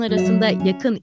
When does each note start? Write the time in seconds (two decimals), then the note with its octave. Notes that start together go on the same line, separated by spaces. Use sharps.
0.08 F#3
0.17 C#5 E5
0.25 F#3
0.43 F#3
0.60 C#4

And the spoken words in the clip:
arasında yakın